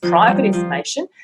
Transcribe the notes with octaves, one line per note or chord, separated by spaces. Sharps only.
F2 D#3 F3 F4
G3 G4
F3 F4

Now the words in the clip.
private information.